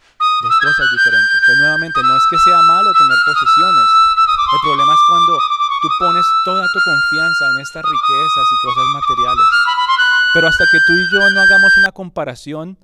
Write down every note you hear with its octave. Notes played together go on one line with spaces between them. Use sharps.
D#6
D#6
E6
G#6
G6
F#6
G6
G6
G6
D#6
E6
E6
E6
F6
F6
D#6
E6
E6
D#6
D6
C6
C#6
D6
D6
D#6
D6
D6
C#6
D6
D#6
E6
F6
F6
D#6
D6
D#6
C#6
D6
D#6
D6
D6
D#6
E6
F6
B5
B5
C6
F#6
G6
F#6
G6
G6